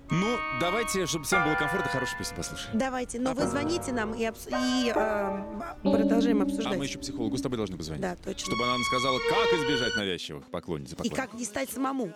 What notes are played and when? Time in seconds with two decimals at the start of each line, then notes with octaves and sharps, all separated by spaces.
0.10 D#4 C#6
1.32 B4 F5 G5 A5 D6
3.39 G1 F#3 G3 A#3 E6
4.52 D5 D#5 F#5 C6 G6
4.95 E4 G4 G#4 D5 D#5 A5
5.85 G3 C#4 D4
8.42 C#6
9.16 A#4
9.60 F#6